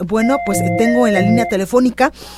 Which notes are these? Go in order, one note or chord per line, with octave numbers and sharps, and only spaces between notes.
F5
A2 F3
D#5
A#2 F3 F5